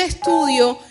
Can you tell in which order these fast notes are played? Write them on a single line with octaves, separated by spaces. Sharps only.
G#5 C#5 A5